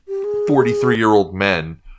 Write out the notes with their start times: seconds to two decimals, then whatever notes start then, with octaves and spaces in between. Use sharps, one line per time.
0.08 G4
0.24 G#4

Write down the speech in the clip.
43 year old men